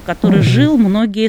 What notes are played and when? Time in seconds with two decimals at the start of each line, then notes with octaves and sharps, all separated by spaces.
0.24 F3
0.29 F#3
0.35 D#3
0.41 A2
0.47 B2